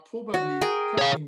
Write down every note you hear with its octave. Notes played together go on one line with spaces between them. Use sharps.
F#4
G#4 A#4 G5
C#5 F5